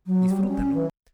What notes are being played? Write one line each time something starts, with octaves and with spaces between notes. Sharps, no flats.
F#3
G3
C#4
E3